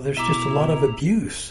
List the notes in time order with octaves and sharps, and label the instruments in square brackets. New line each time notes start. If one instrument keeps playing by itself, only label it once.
[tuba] B2 [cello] E4 [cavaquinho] E5 D6 [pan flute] A#5